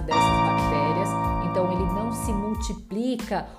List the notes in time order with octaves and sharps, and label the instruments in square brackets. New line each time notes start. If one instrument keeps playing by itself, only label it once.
[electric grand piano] A1 [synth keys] A#5 D6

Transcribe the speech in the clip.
dessas bactérias, então ele não se multiplica